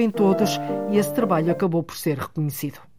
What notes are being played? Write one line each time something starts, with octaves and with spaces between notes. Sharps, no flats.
E3 A#3
E5
D3 F5
G3 A#3 D4
D3 D5
G3 A#3 D4 C5
D3 C5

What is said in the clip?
em todos e esse trabalho acabou por ser reconhecido